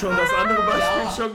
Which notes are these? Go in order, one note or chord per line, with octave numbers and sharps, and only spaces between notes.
A#4
B4
C5
E5
D#5
D5